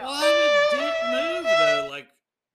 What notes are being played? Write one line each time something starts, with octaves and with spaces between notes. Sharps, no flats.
D5
E5
E5